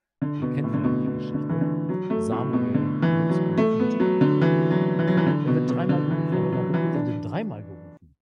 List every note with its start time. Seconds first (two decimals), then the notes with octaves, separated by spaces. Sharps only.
0.22 D3
0.42 B2
0.64 A2
0.74 D3
0.84 B2
1.06 B2
1.34 D3
1.49 E3
1.61 D3
1.89 F#3
2.10 A3
2.32 A2
2.53 B2
2.74 D3
3.02 E3
3.29 F#3
3.58 A3
3.80 B3
4.00 F#3
4.21 D3
4.42 E3
4.71 F#3
4.99 E3
5.08 F#3
5.17 E3
5.26 D3
5.47 B2
5.68 B2
5.89 D3
6.11 E3
6.32 F#3
6.53 F#3
6.74 E3
6.94 D4